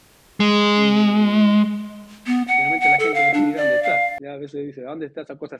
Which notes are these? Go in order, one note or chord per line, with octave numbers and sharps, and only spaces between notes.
G#3
B3
F#5
F#5
A4
F5
D4
D5
F5